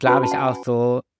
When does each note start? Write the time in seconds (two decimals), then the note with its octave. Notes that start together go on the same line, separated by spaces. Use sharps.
0.07 C#4 F#4 B4 B5
0.23 A5
0.32 F#5
0.38 G#5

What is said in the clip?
glaube ich, auch so